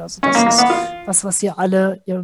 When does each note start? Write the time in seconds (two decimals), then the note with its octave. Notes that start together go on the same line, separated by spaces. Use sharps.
0.23 C#4
0.35 A#3
0.46 A#3
0.58 B3
0.70 F4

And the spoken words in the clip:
Also das ist was, was ihr alle,